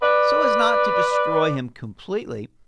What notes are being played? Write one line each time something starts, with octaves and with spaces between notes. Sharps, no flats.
B4 D5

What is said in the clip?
so as not to destroy him completely,